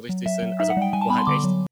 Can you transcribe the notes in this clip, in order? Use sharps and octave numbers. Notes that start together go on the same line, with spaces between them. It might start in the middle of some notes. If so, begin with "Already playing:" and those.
F#3
F#3 E5
F#3
D#4 E5
F#5
G3 G5
G3 G#5
A5
B3 B5
C6
D3 D6
F#3